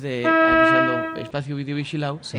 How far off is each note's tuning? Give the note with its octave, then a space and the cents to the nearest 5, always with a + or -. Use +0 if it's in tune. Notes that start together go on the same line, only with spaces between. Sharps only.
E4 -30 E5 -45